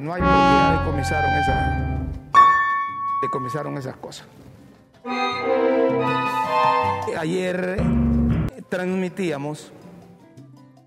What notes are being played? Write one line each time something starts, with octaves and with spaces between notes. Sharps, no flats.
C2 E3 F#3 C#4
F1
G5
G1 D2 C3
C#6 A6
B3 G4 D#6 C7
B3 C4 E4 A#4 C5
A5 B5 D#6
B4 D#5 G5 A5 A#5 C6
C#2 E3 A#3
A1 D#3